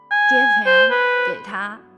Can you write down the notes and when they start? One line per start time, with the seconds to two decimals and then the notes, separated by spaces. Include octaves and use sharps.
0.11 G#5
0.66 C5
0.91 B4